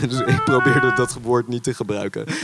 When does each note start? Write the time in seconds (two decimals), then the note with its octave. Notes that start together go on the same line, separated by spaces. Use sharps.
0.16 E5
0.27 G4
0.37 A4
0.48 F5
0.59 F#4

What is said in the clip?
Dus ik probeerde dat woord niet te gebruiken.